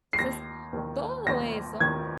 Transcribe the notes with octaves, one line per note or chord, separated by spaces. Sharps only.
C7
D#2 D#3 A#6
D#2 D#3
D#2 D#3 A#6
D#2 D#3 G#6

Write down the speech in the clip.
Entonces, todo eso,